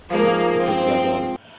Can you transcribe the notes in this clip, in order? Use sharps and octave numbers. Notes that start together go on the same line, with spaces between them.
F3 G#3 A#3 D#4
C4